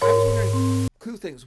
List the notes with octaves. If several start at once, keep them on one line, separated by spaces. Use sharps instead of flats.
G#2 A#4 C#5
G#2
C4